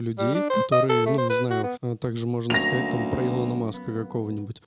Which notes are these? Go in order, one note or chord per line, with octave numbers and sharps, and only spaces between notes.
G3
D4
C5
D#5
A4
A3
C5
B4
F#4
B3
D2 F#3 A#3 C#4 A#6 F7
B3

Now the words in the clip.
людей, которые, ну, не знаю, э, также можно сказать там про Илона Маска какого-нибудь.